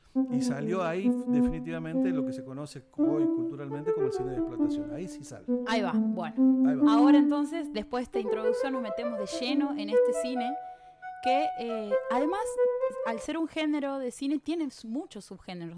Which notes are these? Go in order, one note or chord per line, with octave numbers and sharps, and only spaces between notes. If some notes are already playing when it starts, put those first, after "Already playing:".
C4
B3
B3
A3
B3
B3
C4
D4
E4
A4
A4
G4
F#4
E4
D4
B3
B3
A3
C4
D4
G4
B4
A4
B4
C5
C5
E5
D5
C5
E4
D4
B4
E5
F#5
F#5
F#5
E5
C5
B4
B4
B4
C5
D5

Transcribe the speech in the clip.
y salió ahí definitivamente lo que se conoce hoy culturalmente como el cine de explotación. Ahí sí sale. Ahí va, bueno. Ahí va. Ahora entonces, después de esta introducción, nos metemos de lleno en este cine que eh, además, al ser un género de cine, tiene muchos subgéneros.